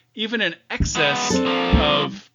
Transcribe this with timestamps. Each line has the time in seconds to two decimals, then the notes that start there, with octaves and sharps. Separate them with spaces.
0.80 D#4
0.96 G#3 B3
1.30 C4 D4 A4
1.46 F3 A#3
1.73 G3 D#4